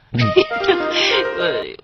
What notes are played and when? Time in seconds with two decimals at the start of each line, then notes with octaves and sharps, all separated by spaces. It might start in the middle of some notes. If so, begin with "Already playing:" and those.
0.21 D#5
0.51 A#4 F5
0.60 G4
0.71 F4
0.80 D#4 D#5
0.91 F4
1.00 G4
1.11 A#4 C5
1.25 A#4
1.40 D#5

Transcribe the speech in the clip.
嗯呃，